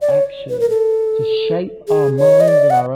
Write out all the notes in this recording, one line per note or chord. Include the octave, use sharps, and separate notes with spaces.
D5
C#5
B4
A#4
A4
G#4
C#5
D#5
D5
F#5